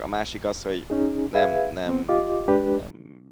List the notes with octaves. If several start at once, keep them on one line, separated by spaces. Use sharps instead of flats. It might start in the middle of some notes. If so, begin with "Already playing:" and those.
C#4 D#4 G#4
G#4 B4 E5 F5 G#6
B3 C4
F4 G4 D#5 D6
G#3 D4 G4 B4